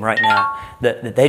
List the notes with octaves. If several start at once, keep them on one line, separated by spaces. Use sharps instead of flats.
A#6
A5
F6
C#6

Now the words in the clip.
right now that, that they